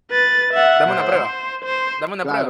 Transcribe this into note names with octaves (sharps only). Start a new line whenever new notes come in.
B4 A6
E5 F#5
C5
C5